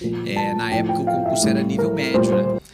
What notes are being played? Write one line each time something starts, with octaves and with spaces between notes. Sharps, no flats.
A#2 F3
A5
A2 F3 G5
G5
F5
E5
A2 G3
A#4
A#2 G3 C5
C5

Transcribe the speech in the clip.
é, na época o concurso era nível médio, né?